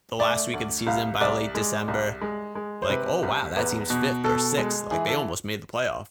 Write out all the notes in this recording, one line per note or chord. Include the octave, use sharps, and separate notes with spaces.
A3 D5
D2
C2 F5
C2 D5
G#3
C2
G#3
G#3
C5
C3 B4
C2
E2 B4
B2
B2 A4
G#3
E3 G#4
A4